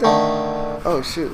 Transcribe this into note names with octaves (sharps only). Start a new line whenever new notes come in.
D3 D#3 A3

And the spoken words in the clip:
that? Oh shoot,